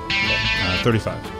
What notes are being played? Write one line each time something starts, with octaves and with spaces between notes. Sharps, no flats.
G3
A3
A3
G3